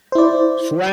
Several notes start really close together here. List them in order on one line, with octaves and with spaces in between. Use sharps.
C5 E4 D5